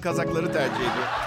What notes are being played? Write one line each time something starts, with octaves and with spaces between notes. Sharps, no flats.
C#3 E3 G#3 C#5
C#5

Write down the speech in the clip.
kazakları tercih ediyor.